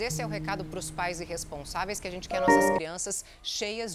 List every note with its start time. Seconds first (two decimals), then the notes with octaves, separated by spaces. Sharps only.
0.10 D#3
2.31 C#5 F5
2.48 G3 D4 G4 A#4